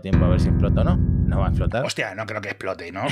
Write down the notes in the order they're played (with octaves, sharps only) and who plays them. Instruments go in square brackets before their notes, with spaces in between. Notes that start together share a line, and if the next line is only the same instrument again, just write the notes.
[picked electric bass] F#1 B1 E2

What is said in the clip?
tiempo a ver si explota o no. No va a explotar. Hostia, no creo que explote, ¿no?